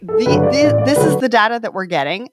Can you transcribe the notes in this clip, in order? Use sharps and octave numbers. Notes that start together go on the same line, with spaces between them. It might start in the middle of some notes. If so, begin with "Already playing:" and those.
A4
G2 D3 F#3 B4
D5
A1 D5
D5
D3 F#3 B4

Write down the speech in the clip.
The, the, this is the data that we're getting.